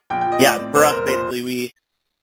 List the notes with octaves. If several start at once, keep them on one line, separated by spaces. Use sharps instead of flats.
A#1 G5
F3 G5
D#5
A2 D5
C4
F1 C5
F1 A#4
A#2 C5